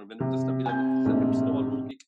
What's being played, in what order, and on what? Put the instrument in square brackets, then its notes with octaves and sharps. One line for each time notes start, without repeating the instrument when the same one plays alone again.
[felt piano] C3
[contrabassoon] C3 [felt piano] G#5 G6
[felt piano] A#1 G#2 A3